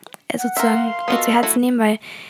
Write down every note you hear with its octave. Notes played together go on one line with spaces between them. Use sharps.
F#5
A#4 E5 F5 C6
B3 F4 F#4 A4 A#4 D#5
A3 E4 F#4